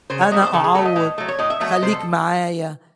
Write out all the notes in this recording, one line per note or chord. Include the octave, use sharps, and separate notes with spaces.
C#3 C5
C#5
F#3 A3 D#5
C5
C#3 A4
G#4
F#3 A3 A4
D#5
A2
F#3 A3
C#5
A2 D#5
E5
F#3 A3 E5
D#5
C3 C5
A4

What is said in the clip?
أنا أعوض خليك معايا.